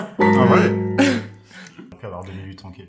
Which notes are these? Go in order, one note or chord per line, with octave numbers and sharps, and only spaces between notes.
G#2 F#3 A#4 A5 A#5 B6